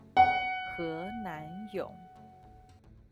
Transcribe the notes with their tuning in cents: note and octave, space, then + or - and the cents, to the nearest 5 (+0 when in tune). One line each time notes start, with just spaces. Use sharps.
F#5 +10